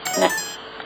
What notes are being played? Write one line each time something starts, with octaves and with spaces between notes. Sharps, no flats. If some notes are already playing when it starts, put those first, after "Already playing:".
F#5
D#5
B5
A5
G#5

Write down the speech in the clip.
นะ